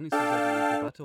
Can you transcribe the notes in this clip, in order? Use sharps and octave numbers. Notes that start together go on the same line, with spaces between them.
D4 A4 F5 G5 A5